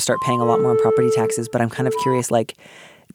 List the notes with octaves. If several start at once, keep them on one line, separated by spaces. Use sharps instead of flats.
C6
A4
A4
B5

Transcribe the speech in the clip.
start paying a lot more on property taxes, but I'm kind of curious, like